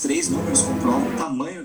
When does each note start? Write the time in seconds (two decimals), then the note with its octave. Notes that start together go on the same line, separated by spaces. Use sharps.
0.21 F2 G#2 E3
0.81 G3 A#3 B3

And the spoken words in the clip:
três números comprovam o tamanho